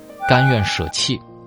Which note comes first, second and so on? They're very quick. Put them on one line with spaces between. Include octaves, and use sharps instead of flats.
D6 G5 F#6 G#5